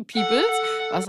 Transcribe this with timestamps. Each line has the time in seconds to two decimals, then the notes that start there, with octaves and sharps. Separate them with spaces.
0.15 A4 F#5
0.51 F#5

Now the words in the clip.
Peoples, was